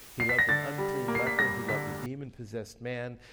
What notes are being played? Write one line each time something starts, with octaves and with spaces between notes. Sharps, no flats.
C7
B6
A#6
D3 A6
G3
A#3
C7
B6
G2 A#6
D3 B6